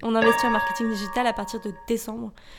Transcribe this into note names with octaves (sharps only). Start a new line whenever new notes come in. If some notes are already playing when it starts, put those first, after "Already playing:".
C#5 A#5 D6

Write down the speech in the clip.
On investit en marketing digital à partir de décembre.